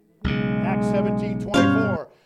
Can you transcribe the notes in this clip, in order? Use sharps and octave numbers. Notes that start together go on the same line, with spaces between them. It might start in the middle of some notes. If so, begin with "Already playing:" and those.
B1 C#3 G#3
G2 B2 C#4 C5 C#5 F5